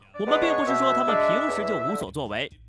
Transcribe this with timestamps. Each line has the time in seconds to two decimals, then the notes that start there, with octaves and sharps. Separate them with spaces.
0.13 D5
0.27 G#3 B3 D4 B4
0.40 C#5
0.66 B2 E5
1.07 G#3 D4
1.48 E2
1.88 D3